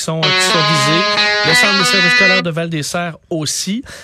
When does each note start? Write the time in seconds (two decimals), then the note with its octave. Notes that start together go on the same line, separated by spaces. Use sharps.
0.23 F#3
0.50 A3
0.54 G#3
1.17 G#3
1.48 B3
1.64 C#4
1.80 B3